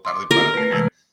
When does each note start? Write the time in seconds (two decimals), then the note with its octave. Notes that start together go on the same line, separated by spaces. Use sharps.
0.05 C6 D6
0.31 A#4
0.54 A3 B4
0.72 C3 E3 G#3